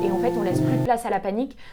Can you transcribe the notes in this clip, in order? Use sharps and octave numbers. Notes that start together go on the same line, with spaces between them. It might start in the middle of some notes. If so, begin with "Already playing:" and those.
Already playing: A#2 F3 A5
C3 D#3